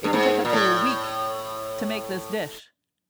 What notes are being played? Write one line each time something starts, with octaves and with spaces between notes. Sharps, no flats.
G2
G#2
A#2
A2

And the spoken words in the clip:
It can take up to a week to make this dish.